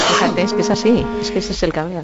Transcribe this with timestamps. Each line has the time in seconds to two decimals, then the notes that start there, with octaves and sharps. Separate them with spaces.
0.10 G#3
0.20 A#3
0.30 G#3
0.41 A#3
0.52 G#3
0.61 A#3
0.72 G#3
0.83 A#3
0.93 G#3
1.03 A#3
1.13 G#3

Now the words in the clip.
Fíjate, es que es así, es que ese es el cambio.